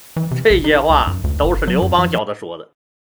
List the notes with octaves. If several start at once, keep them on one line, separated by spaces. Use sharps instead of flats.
E3
C3
A#1
D#4
C#2
F#2
D2
G1
F#3
F#2
F3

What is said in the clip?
这些话都是刘邦教他说的。